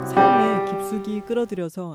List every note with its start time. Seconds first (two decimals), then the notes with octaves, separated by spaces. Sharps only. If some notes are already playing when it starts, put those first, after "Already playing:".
Already playing: C2 C3 F#3
0.17 G3 G4